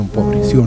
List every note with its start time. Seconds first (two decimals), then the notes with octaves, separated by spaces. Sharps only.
0.14 C2 C3 G#3